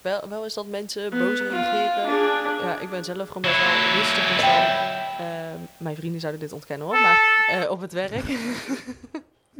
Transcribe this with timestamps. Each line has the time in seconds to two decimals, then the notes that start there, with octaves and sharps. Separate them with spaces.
1.13 B3
1.53 F4
2.06 D4 G#4
3.44 F#3 E4
4.39 E5 G5
6.93 A4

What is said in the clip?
Wel, wel is dat mensen boos reageren. Ja, ik ben zelf gewoon best wel rustig, dus dan... ehm, mijn vrienden zouden dit ontkennen hoor, maar eh, op het werk...